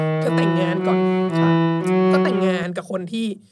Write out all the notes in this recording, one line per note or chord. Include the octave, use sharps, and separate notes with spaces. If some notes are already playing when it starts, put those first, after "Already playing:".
Already playing: D#3
E3
F#3
E3
F#3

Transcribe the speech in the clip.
เธอแต่งงานก่อนค่ะก็แต่งงานกับคนที่